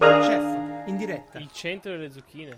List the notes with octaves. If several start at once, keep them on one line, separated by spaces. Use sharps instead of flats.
D#3 D4 G#4 F5 A#5